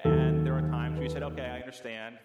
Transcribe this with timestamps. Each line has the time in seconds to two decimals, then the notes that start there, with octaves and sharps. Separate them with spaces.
0.05 D#2 D#3 F#3 A4
0.97 B4